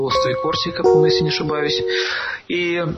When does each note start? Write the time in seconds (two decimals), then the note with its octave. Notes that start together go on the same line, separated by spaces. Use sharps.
0.11 C5 C#6
0.84 F#4 A#4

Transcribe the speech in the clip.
острове Корсика, по-моему, если не ошибаюсь, и